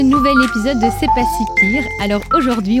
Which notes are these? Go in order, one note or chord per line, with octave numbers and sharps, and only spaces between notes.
D6
F6
G5
A5
C7
E6